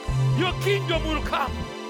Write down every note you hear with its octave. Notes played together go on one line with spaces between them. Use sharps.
C3
G#2
C3
G#1
A#3
D#2
D3